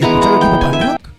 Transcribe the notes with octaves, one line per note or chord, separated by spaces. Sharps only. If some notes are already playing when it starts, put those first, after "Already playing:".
E3 G#3 B3 A#5
A#5
G5
G#5
E5
G5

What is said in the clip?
Escuchalo tipo pan rock.